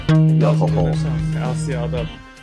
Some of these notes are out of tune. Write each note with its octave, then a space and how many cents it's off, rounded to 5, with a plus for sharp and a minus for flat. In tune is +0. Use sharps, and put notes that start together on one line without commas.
D#3 +20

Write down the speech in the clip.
很高兴能上 LCL 的